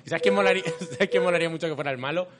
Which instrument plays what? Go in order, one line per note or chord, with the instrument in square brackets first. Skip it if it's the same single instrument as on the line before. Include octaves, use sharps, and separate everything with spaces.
[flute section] B4
B4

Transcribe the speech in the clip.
¿Y ¿Sabes quién, molaría, ¿Sabes quién molaría mucho que fuera el malo?